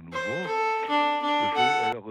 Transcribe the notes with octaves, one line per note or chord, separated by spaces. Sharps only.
C5
A4
D4
D4
A4 F#5